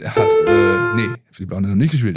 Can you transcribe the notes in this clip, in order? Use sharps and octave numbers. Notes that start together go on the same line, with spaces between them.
A4
F4